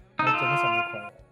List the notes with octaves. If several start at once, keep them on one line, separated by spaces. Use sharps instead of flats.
D#4
A4
F4